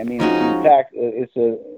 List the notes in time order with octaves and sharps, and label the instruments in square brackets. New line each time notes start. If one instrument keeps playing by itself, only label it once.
[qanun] F3 G#3 C#4 F#4 [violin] D#4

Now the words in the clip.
I mean, in fact, uh, it's a,